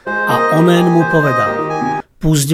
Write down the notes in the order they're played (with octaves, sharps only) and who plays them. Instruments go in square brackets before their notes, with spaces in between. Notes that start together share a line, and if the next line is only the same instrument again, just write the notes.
[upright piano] G#3 [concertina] C5
[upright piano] A#3 [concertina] D#5
[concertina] G4
G#5
C5
D#5
[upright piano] A#3 [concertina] G4
[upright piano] D#3
[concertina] G#5
[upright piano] C3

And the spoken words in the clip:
a onen mu povedal, pusť